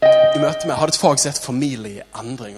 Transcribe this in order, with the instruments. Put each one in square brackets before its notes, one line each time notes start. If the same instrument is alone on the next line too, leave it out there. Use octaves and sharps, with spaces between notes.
[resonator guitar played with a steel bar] D#5 G5